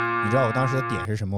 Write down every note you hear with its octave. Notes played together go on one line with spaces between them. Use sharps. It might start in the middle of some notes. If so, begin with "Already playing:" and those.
Already playing: A#2